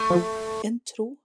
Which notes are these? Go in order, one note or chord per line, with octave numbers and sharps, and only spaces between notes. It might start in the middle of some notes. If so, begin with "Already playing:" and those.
Already playing: A3
F3